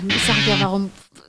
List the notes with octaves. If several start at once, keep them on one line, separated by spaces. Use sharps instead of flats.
G#2
E2
F2
C#3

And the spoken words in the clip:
Ich sage, ja, warum